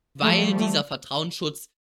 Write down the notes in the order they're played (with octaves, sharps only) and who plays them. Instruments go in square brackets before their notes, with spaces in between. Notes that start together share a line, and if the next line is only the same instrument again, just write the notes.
[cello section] F3 G3 [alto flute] A3
[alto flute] A3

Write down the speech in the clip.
weil dieser Vertrauensschutz